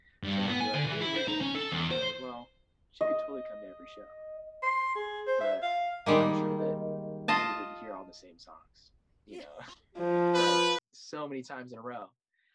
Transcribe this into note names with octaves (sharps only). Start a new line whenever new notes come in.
G2
B3
G#5
D3
E3
E4
C5
D#4
C#4
A4
E2
C5
D#5
C6
G#4
C5
E5
F5
D#3 G3 G#3 A#3
F4 D#5 A5
F3
B4